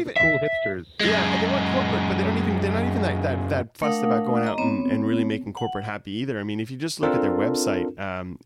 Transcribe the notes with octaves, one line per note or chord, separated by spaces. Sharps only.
E5
F#2 G#3
A3 D4 A#4 F5 F#5 D#6
D#5 A#5
B3 C4 C#5
F#5
C4 D4 F4 A4 A#4